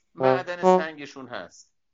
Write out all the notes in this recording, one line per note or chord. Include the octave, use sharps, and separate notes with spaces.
C3
F#3